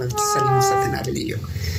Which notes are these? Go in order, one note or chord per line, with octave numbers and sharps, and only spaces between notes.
G#4
G4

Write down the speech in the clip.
la noche salimos a cenar él y yo.